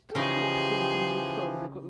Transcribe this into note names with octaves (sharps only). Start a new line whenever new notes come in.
C#3 E3 F3 D#4 G4 G#4 C6